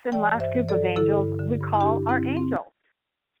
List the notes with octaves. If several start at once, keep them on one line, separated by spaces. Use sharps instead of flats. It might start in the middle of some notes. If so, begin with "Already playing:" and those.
E3 D5 G5
G2
C5 E5
E3
A4 D5
G2
D3 E4 A4
G2
D3
G2
E4
D3 D4 G4
G2
C4 E4
D3
C4